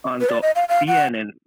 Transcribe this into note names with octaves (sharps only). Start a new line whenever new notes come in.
B4
D5
D#5
F5
F5
F#5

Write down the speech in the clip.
antoi pienen,